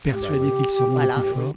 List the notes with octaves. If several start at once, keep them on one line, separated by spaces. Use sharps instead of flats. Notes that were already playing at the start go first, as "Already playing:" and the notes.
G4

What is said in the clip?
Persuadés Ah bah, qu'ils seront Voilà. les plus forts.